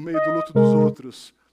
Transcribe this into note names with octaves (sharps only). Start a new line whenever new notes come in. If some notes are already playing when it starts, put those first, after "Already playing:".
D#5
C3 G#3 A#4